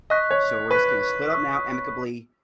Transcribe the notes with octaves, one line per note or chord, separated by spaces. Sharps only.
D#5 C#6 F#6 B6
C#5
B4 C#6 F#6 B6
C#6 F#6 B6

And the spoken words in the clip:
So we're just going to split up now amicably